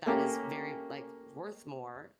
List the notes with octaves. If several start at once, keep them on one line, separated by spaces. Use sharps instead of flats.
A3 A#3 C#4 G4